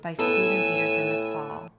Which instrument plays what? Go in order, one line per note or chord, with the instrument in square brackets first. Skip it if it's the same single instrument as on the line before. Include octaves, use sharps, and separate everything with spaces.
[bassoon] A2 [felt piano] B3 A4 [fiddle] G#5 E6